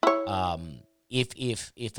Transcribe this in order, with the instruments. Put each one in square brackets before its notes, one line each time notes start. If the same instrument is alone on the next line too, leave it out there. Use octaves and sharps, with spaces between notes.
[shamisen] E4 C#5